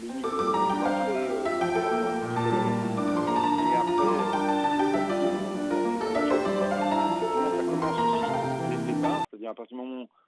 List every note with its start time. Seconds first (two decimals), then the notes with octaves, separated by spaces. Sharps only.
0.09 C4
0.24 A4 D6
0.39 G3 D6
0.54 G3 A#5
0.69 D4 G5
0.84 C5 F5
1.00 C4
1.15 E5
1.30 G4
1.45 F4 E5
1.61 F3 G5
1.75 A4 G5
1.91 A#3
2.06 A#3
2.21 A#2
2.36 A#2 A5
2.52 G3
2.67 A#3
2.82 A2
2.97 D4 D6
3.08 D6
3.12 F3 C6
3.27 A#3 A#5
3.36 A5
3.42 D3 A#5
3.58 E4 A#5
3.72 F3 A#5
3.87 F4 A#5
3.98 D6
4.03 G3
4.08 C6
4.19 A#4 A5
4.33 D4 G5
4.49 D4 A5
4.64 D3 A5
4.79 G4 G5
4.94 G3 E5
5.09 F4 D5
5.24 G3
5.39 G3
5.54 D4
5.70 F4 A#4
5.85 A#3
6.00 A#3 A4
6.15 D4 E5
6.30 G4 C5
6.45 G3 D5
6.61 C5 D5
6.71 F5
6.77 D4 A5
6.91 E4 A#5
7.06 F3
7.22 A4
7.37 C4
7.52 F4
7.67 E3
7.82 A#4 C6
7.97 A#3 A#5
8.13 A3 A5
8.23 F5
8.28 C3
8.33 G5
8.43 C3
8.58 E3
8.74 A#3
8.88 D3
9.03 E4 A5